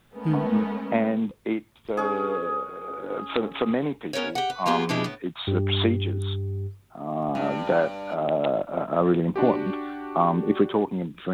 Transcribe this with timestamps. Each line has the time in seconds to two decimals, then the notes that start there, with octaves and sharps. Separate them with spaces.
0.13 G#3 A3 B3 C#4 A#4
1.97 C#4 G#4
4.13 B3 C#4 A#4 B4 C#5
4.35 G4 F#5
4.50 B4
4.66 A#3 B3 F4 G4 G#4
4.89 B2 G#3 D4 E4 G4 G#4
5.04 A2 B3
5.47 G2 G4
7.35 G2
9.36 D4 F#4 G4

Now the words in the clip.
mm. um, and it uh, for for many people um, it's the procedures uh, that uh, are really important. Um, if we're talking, for